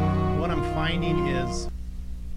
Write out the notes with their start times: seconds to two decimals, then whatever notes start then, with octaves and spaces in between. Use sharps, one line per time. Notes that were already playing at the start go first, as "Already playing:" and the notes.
Already playing: F#2 D#3 F#4
0.46 F#2 D#3 F4
1.01 F4